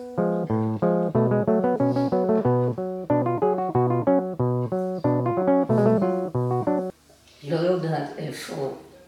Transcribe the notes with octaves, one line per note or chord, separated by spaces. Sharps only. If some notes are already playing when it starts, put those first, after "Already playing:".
Already playing: B3
F3 G#3
A2
F3 G#3
B2 A3
G#3
F#3 A3
B3
B2 C#4
C#4
F#3 B3
A3
B2 B3
F#3
B2 D4
F4
F#3 G#4
F#4
B2 F#4
F4
F#3 C#4
B2
F#3
B2 D4
F4
F#3
C#4
B2 A3
G#3
A3
F#3 F4
B2
F#4
F#3 D4